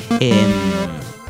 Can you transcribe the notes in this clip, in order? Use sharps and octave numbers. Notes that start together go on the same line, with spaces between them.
A#3
G3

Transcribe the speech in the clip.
Em,